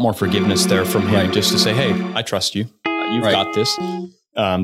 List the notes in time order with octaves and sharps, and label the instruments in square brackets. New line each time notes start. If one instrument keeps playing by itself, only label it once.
[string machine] F#3 A3 F4 F#4 D6
[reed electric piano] E4 [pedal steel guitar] G#4
[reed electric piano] F#3 F4